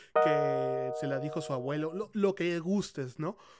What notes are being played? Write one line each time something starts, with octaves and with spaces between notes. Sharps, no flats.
A#4 D#5 F#5